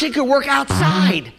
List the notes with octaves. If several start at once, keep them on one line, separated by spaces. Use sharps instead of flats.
F#2
D#3
F#3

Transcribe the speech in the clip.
it could work outside